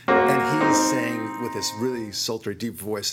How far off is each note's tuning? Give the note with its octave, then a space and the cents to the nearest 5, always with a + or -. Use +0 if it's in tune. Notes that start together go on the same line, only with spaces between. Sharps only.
A#3 +0 C#4 -45 F#4 +0
C4 +0 D#4 +0